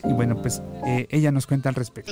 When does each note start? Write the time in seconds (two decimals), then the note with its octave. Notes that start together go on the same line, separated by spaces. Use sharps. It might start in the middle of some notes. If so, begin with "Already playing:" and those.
0.03 F2 D3 G3 D4 F5
0.82 D4 G#5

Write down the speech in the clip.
Y bueno, pues eh, ella nos cuenta al respecto.